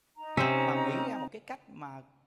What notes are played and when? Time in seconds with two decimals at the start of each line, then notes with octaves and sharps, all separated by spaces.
0.16 D#4 A#5
0.37 C3 C4 C#4 C5 E5